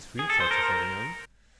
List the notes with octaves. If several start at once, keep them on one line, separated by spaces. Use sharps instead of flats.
G#4
A4
C5
A#4